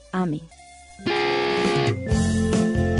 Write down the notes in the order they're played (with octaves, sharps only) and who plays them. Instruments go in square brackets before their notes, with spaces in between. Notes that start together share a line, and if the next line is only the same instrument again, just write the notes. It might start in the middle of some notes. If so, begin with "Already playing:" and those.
[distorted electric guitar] F4 G#4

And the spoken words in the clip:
Amén.